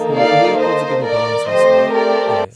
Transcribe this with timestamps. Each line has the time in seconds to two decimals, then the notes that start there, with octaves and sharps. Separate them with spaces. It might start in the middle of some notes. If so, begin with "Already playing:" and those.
Already playing: A#3 D#4 A4
0.15 D5 F5
0.60 C5 D#5
1.04 A#4 D5
1.49 A3 C4 G4 C5 D#5
1.94 A#4 D5